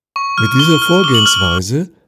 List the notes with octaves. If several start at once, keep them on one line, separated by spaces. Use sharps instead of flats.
C#6
F6
C#6 G7
F6
D6 G7
F#7
F6
F#7